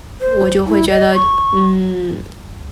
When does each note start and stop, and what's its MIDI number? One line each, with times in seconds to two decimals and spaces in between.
0.21 0.52 72
0.67 0.85 64
0.90 1.14 75
1.15 1.66 85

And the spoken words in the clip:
我就会觉得，嗯，